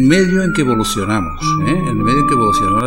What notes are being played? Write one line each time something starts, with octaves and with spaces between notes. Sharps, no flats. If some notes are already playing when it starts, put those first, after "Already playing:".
Already playing: F3
F#6
G3
F#6
G#3
F6
E6
D#6
D#3 D6
F3 C#6
F#3 C#6
B3 D6
D4
D4
D4